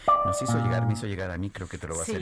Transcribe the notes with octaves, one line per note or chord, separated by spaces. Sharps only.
D5
A#2